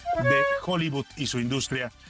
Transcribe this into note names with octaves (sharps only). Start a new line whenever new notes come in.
F5
E4
C#5